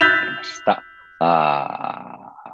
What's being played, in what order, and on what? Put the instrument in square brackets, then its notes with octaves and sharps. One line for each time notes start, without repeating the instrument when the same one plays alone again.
[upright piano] E6 F#6 G6 A6 B6 F7